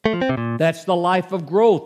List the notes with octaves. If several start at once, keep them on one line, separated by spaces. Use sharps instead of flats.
A3
F3
C4
C3
A#2